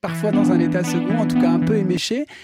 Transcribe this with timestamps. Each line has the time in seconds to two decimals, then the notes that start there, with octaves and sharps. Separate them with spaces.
0.08 E3
0.33 B3 D4
0.59 E3
0.84 B3 D4
1.10 E3
1.35 B3 D4
1.62 E3